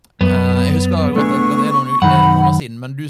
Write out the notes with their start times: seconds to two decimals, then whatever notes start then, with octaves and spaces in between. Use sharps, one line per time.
0.21 F#2 B3
1.16 A3 D4 G#4 C#6
2.02 F#2 D#3 F#5 B5